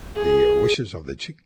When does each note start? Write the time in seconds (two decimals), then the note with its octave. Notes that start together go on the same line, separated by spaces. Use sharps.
0.15 G#4